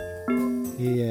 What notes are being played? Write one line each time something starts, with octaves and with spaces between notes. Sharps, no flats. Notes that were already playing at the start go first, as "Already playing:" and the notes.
Already playing: D#5
B3 G4